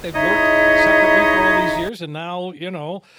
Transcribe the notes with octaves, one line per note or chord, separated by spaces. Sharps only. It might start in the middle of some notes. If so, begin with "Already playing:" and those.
D#4 E4 G#4 C#5 D#5 E5